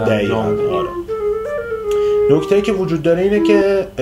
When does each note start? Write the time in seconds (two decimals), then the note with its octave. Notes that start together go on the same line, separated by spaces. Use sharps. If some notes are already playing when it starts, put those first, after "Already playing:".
Already playing: A#4
0.44 G#4
0.57 G#4
0.69 F#4
0.82 F4
1.08 A4
1.20 G#4
1.33 A4
1.46 D5
1.58 A#4
1.71 A4
1.84 G#4
2.34 G4
3.36 E4